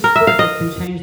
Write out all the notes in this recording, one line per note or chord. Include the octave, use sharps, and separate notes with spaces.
A#4
E5
F5
D#5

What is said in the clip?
Spirit that can change